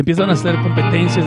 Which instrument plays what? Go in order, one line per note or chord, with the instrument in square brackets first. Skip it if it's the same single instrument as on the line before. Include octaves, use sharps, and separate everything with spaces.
[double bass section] A#2 [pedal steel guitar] D#3 G#3 D#4
[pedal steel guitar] D#3 A#3 F4 A#4
D3 G3 A#3 D4 G#4
D3 F3 A#3 D4